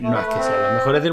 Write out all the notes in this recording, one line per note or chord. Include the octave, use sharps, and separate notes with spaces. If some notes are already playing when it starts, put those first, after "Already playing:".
A3
B4
A3
C4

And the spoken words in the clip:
No es que sean las mejores del